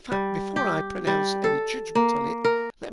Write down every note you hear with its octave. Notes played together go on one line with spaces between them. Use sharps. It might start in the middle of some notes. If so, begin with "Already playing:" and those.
G3
G4
G3
A4
A#3
A#4